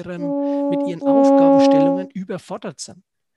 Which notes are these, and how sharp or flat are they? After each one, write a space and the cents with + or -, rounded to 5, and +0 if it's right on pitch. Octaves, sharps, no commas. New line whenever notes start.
C#4 +35
C#4 -10